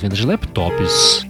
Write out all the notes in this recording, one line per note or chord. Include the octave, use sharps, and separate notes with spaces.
G#4 A#4